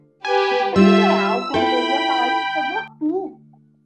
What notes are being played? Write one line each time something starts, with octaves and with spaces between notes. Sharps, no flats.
G4 B4 G#5
G3 F4 E5 E6
E4 F4 A4 G5 B5